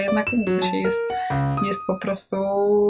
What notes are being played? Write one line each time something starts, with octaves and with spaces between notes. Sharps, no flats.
D5
E7
F#3
A5
A#4
F#5
C#2
D#6